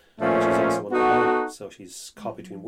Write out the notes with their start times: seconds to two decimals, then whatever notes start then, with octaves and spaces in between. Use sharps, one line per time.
0.21 A#2 F3 A3 C#4
0.90 B3 D#4 F#4 A4